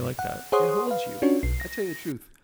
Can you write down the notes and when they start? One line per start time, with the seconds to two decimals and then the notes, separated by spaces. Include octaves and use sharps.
0.19 F#5
0.52 G#4 C5 C#5 F#5 C6 D#6
0.87 B4 F5
1.22 C#4 D4 F4 F#4 C#5
1.43 B1 C7
1.60 A#6